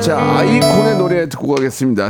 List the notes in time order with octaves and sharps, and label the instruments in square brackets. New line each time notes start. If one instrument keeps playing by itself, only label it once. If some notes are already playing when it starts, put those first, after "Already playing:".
[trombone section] D3 [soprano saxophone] B3
[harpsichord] E5